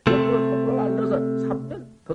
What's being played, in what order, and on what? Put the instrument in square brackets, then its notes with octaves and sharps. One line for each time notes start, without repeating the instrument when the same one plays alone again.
[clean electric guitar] C3 A3